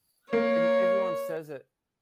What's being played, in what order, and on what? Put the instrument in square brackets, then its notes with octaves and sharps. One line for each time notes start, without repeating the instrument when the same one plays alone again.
[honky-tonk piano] A#3 [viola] C#5